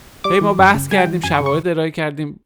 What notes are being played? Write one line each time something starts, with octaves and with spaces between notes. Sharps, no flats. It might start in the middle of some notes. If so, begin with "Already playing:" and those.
G3 D6
E3
F#2
C#3
G3 G#5
G5
E3
F#2 G#5
C#6
C#3
C#6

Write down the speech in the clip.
هی ما بحث کردیم شواهد ارائه کردیم.